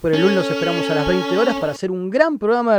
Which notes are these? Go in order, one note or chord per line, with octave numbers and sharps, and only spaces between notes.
C#4 A4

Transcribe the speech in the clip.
pero el lunes los esperamos a las 20 horas para hacer un gran programa de